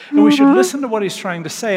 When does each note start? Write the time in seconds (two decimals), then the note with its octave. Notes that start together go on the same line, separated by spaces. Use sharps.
0.12 D4
0.37 C#4
0.53 F#4